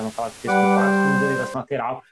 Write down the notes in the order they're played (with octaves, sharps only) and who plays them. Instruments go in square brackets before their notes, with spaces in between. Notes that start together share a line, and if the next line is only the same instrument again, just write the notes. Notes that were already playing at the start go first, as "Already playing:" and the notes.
[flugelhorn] G3 [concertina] B4 F#5 D6
[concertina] C5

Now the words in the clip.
anotar lá que tu fez com 4 quilos de elevação lateral.